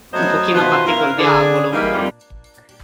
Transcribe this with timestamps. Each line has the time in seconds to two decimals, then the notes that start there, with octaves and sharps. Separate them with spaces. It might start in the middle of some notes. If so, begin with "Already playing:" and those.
0.13 F#3 A3 B3 C#4 C5 D#5
0.53 B2 D#3 E3 F4 B4 C5
0.86 E4 A#4 F5
1.17 D3 D4 G#4
1.73 E3 G3 G#3 A#3 D#4 E4
1.91 F2 G3 F4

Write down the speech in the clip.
un pochino a patti col diavolo.